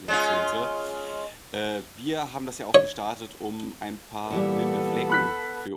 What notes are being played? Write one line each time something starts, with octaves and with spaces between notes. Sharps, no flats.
G#3 C#4 F4
C#5
A#2 E3 G3 B3 A4
B5 F#6 B6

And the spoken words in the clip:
Jahrzehnte. Äh, wir haben das ja auch gestartet, um ein paar blinde Flecken für